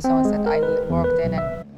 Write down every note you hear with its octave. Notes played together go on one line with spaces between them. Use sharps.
C4
G#3
A#4
B4
E2
B4
B1
E5